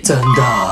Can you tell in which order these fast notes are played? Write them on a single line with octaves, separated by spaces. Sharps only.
C6 D#6 C#6 B6